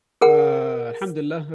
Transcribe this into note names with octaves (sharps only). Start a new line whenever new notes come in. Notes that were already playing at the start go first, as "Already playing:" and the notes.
G#4 A#4 F#5